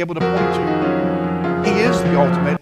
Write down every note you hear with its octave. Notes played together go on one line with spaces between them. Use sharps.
F2 F#4 A#4
F2 F4 G#4
F4 G#4
D#3
D#4 F#4
F#3 C#4 F4
F2
F2
F#1 F4 G#4
F#1 F#4 A#4
F2 A#4 C#5
F3
F#1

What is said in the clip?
able to point to? He is the ultimate.